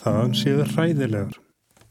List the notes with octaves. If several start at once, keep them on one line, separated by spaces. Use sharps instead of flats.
B2 D3 G#3 A#3